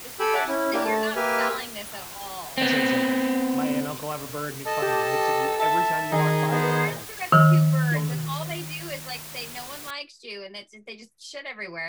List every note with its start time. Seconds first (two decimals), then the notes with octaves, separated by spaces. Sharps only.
0.20 G4 A4 G5 G#5 B5 E6
0.34 E5 F#5 G#5 A5 D6
0.48 C#4 E4
0.73 A#3 D4 E4 G4
0.85 A3 A5
1.16 A#3 G4 B4 E5 G#5 F6
2.58 B3 C4
4.66 A4 D#5 A5
4.82 G4
5.59 E5 A5
6.12 D#3 D#4 G#4 G#5
6.51 B3 G#4 C5
7.32 D#3 F3